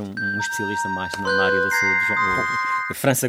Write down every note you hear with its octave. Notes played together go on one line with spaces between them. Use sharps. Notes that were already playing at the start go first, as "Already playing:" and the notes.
G6
A#5
B4 C6 F#6 G6
A#5 G#6 A#6 C7
C6 D#6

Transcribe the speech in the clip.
um, um especialista mais na, na, área da saúde, João, uh, França